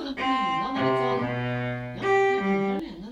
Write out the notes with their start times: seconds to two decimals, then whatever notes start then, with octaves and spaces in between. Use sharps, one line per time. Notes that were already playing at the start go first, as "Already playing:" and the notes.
0.17 C4
0.75 C3
1.20 B2
2.02 G4
2.41 G3